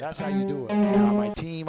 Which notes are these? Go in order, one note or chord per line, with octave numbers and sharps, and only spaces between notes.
G3
G#3
G3
G#3